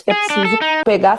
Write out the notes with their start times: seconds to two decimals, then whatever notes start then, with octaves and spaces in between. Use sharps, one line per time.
0.11 G#4
0.30 D4
0.45 A4
0.61 D#4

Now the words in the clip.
que é preciso pegar